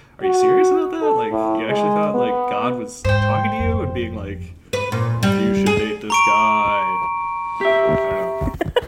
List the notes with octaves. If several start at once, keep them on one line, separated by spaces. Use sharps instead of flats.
F#4
A4
A2
G#3
B3
G#2 C5 G5
G1 F2
B4
A#2
G3
G#4
A#5 C#6 D7
G4 E5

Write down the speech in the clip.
are you serious about that? Like, you actually thought like God was talking to you and being like, you should date this guy. I don't know.